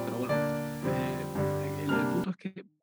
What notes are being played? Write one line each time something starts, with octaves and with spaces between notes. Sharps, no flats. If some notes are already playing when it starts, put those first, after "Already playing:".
Already playing: A#2 G3 C4 D5
D3 A#3 D4 D5
F2 D3 G3 C4
G2 D3 G3
C3 G3 A#3 D4 F6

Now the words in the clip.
Pero bueno, el, el, punto es que